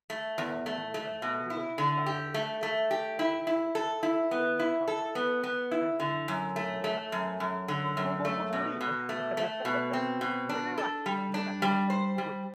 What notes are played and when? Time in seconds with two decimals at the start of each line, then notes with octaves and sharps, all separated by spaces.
0.10 A3
0.38 E2
0.66 A3
0.94 A3
1.22 B2
1.50 E4
1.78 D3
2.06 G4
2.34 A3
2.63 A3
2.91 G4
3.19 E4
3.47 E4
3.75 A4
4.03 E4
4.31 B3
4.59 E4
4.88 A4
5.15 B3
5.43 B3
5.71 E4
6.00 D3
6.28 F#2
6.56 A3
6.84 A3
7.12 F#2
7.40 F#2
7.68 D3
7.97 F#2
8.25 A3
8.53 B2
8.81 B2
9.09 A3
9.37 A3
9.65 B2
9.93 C4
10.21 B2
10.49 D4
10.78 A4
11.06 G3
11.34 D4
11.62 G3
11.90 C5
12.18 G3